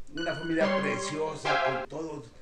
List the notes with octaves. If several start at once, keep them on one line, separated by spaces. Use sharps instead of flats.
F#6
G3 C#5 C6
G4 C5 E5 F5 G5 G#5